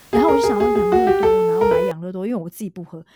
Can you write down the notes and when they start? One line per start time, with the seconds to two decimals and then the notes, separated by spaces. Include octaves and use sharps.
0.13 G#4
0.28 A#4
0.43 G#4
0.60 G#4
0.75 G#4
0.92 F#4
1.07 G4
1.23 A4
1.61 A#4
1.71 B4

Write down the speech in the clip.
然后我就想要养乐多，然后买养乐多，因为我自己不喝。